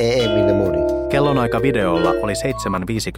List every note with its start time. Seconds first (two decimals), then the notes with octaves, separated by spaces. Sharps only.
0.19 D#4 F4 C5 D#5 E5 A5
1.24 F#4 G4 A#4 D5
1.79 E4 A4
1.94 D#4 F4 A#4 C#5
2.13 E5
2.52 B5 C#6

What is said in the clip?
a.m. in the morning. Kellonaika videolla oli